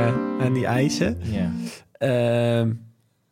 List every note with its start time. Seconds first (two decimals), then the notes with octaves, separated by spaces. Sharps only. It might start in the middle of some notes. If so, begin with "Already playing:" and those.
Already playing: G3 C4
0.15 A#3 D4
0.44 A#2
0.75 A#3 D4
1.05 F2
1.36 F3 A#3